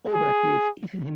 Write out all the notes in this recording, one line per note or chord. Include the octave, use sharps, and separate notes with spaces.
G#4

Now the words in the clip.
obra que es Isis in